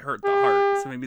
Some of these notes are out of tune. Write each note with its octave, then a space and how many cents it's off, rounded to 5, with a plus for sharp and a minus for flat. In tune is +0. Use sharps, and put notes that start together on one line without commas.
G4 +35